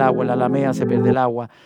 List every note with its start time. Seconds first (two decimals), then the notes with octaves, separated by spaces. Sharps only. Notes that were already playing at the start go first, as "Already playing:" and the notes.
Already playing: E3 G#3 C4 F#4 G#4
0.80 A#2 G3 B3 G4 A4
0.89 A#4
0.97 G4 A4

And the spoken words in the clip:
agua, en la Alameda se pierde el agua,